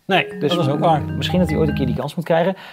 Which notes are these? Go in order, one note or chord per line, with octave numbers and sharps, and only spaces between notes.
G#4
F#3
D#4
D#3
F#2
D#3
D#2
G#3
D#3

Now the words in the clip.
Nee, Dus dat is ook eh, waar. Misschien dat hij ooit een keer die kans moet krijgen.